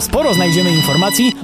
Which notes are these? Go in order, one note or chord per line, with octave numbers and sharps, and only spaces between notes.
B5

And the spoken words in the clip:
sporo znajdziemy informacji